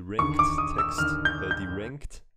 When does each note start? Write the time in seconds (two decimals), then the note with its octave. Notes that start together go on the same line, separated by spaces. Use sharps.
0.18 D#2 D3 C#6
0.39 D6
0.58 D#6
0.78 E6
0.98 D#2 D3 F6
1.25 G6
1.51 G6